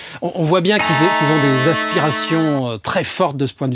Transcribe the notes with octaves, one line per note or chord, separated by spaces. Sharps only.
A3 D#4 G#5 A#5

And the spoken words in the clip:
On, voit bien qu'ils qu'ils ont des aspirations euh, très fortes de ce point de